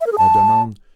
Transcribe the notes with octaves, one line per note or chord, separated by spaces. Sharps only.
E5
A#4
G#4
A5